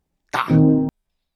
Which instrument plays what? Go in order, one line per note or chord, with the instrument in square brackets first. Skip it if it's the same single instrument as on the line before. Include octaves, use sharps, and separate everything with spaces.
[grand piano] D#3 C4 D#4